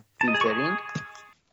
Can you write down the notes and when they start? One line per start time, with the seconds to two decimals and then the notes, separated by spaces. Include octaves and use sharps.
0.21 A5
0.28 D#5
0.34 G#4
0.41 C#6
0.48 G#4